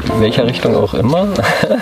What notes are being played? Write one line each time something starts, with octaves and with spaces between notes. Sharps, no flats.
E4 F4 A4 E5 F5 C6
A#2 C4 D5
F3
G#3 G#4 C#5 D5